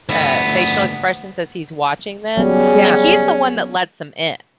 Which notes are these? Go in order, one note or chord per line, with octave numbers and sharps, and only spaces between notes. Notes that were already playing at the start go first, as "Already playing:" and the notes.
D2 B3
C#3 F#3 G3 B3 C#4 G#4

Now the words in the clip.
uh, facial expressions as he's watching this? yeah, Like he's the one that lets them in.